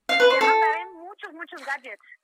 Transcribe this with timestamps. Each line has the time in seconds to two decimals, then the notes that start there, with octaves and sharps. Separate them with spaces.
0.09 F5
0.20 B4
0.30 C5
0.41 A4